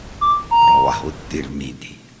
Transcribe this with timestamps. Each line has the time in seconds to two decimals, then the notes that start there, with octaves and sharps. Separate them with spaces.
0.21 D6
0.51 A#5